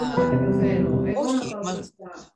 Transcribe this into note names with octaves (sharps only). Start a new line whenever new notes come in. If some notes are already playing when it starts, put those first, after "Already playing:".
E2 B4 B5
C3
G3
E2
E2
C3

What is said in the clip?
τα να... καταφέρω, εγώ Όχι, να πάω μα- μπροστά.